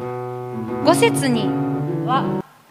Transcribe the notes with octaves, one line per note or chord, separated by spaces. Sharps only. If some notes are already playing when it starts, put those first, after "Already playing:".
Already playing: B2
A2
B2
C#3
D3
B2
C#3
D3
E3
G3
F#3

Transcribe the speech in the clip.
5節に は